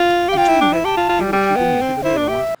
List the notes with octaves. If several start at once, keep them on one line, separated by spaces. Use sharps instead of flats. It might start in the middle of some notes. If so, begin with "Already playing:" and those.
Already playing: F4
G4
F5
F4 G5
E4
D4
E4
G4 A5
F4
F4
G3
G3 G5
B3
C4
E4 C5
D4 D5
G4 E5